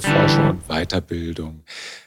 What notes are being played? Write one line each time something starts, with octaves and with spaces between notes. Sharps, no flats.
D3 E3 G3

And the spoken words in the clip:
Forschung und Weiterbildung.